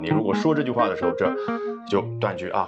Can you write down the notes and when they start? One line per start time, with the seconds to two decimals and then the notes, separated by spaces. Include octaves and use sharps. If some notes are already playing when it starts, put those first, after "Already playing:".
Already playing: D#4
0.11 D#3 A#3
0.33 G#3
0.41 D#5
0.72 A#4
0.79 D#4
1.02 C4 C5
1.25 C4
1.33 G#4
1.48 A#3
1.64 A#3
1.93 A#2
2.25 C5